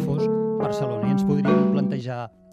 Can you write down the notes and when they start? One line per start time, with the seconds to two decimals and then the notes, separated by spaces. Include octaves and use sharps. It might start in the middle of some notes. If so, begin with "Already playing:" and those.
Already playing: D3 F#3 B3 E4
0.18 A3
0.60 G#3
1.03 G3
1.45 G3 A3 D4 F#4 B4